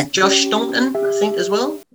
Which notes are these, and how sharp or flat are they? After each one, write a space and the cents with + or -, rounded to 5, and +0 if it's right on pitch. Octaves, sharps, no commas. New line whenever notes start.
C#4 +0 G4 -25
G4 +35 E5 +0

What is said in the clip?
And Josh Staunton, I think, as well.